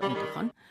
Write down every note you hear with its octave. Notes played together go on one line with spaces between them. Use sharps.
G3
C#4
D#3